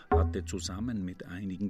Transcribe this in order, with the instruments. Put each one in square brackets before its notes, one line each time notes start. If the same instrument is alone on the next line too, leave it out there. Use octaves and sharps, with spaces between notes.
[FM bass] E2